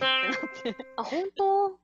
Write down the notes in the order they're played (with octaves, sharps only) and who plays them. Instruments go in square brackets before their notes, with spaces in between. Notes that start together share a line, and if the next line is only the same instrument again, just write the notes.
[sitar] C4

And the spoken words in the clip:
ってなって。あ、本当？